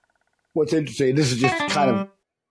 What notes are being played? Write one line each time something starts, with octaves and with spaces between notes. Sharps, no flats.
F#4
E4
D4
G3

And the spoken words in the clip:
what's interesting, this is just kind of